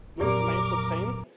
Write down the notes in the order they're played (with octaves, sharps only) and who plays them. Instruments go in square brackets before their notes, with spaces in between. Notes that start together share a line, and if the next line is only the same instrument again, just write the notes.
[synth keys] F2 A#2 F#3 [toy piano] G4 D5 [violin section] A#4 D6